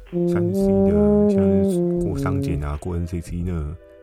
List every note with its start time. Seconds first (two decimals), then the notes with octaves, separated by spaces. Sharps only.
0.13 F3
0.52 G3
0.93 G#3
1.32 G3
1.72 F3
2.12 C#3